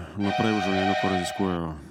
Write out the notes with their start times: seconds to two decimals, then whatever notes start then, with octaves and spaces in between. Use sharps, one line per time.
0.23 D#5 E5 F#5 G5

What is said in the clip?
naprej v življenju, ko raziskujejo